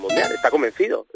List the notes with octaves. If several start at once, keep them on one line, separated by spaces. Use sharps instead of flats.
E5
A4
F5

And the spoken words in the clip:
mundial está convencido.